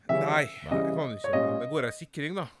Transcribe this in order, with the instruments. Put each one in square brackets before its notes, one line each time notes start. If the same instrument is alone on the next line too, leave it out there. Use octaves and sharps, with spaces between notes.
[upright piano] C#3 E3 G3 C#4 E5
C#3 E3 G3 C#4 D#5
C#5
A#2 G3 C#4 D#5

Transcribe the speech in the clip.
Nei, Nei. det kan du ikke, men det går ei sikring, da.